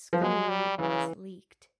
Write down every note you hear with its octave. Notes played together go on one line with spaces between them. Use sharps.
F3
F#3 G#3
G3
C#3 E3